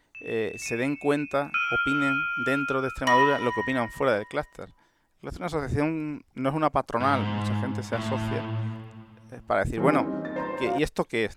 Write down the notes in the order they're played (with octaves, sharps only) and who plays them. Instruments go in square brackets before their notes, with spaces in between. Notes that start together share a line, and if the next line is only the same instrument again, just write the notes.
[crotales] E7
C#7 D#7
E6 F6 D7 D#7
[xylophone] B5 A#6
[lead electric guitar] G#2
A2
[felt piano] E3 G3 A#3 C4 C#4
D#4
A6
C5 A#5 C6
F#4 D5 F5